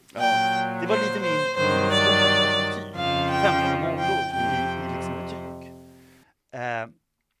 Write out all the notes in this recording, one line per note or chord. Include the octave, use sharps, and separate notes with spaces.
A#2 F#3 G5
C5
C5
G2 D#3 F#3 C5
D5
F2 C#3 F3 F5
G5
G5
F2 C3 G5